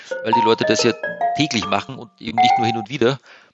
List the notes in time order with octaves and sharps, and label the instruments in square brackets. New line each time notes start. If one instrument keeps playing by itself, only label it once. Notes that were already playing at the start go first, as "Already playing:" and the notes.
[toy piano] C5
A#5
D#5
A#4
D5
F5
D6
F#5
G5